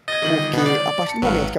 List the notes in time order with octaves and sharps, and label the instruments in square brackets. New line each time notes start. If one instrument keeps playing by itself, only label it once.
[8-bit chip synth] D#5 [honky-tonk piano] G#6 A6
[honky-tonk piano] G1 D#3 F#7
[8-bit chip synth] B2 B3
D5
[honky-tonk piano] A5 C#7
[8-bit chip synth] G#1 F#3 [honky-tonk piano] B4 F5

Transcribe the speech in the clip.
Porque a partir do momento que